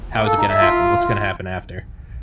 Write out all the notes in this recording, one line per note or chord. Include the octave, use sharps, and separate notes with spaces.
A#3
A4
D#4
E5
F4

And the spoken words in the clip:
How is it going to happen? What's going to happen after?